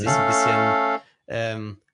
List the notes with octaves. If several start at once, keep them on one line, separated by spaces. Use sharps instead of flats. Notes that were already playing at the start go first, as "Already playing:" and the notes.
A3 C#4 A4 F5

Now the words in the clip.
sich so ein bisschen ähm,